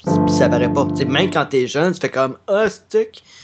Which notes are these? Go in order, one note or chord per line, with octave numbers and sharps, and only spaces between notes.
G1 G2 F3 A3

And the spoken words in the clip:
ça paraît pas. Même quand t'es jeune, tu fais comme Ah, stick,